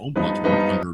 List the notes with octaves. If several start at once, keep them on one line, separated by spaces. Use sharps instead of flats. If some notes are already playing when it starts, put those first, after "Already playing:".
G2 F3 B3 D#4 B4
G2 F3 B3 D#4 B4